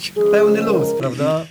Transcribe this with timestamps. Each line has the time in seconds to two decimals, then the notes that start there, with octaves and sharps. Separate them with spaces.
0.15 C#3 F3 G#3 G#4
0.68 A#4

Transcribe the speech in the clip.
pełny luz, prawda?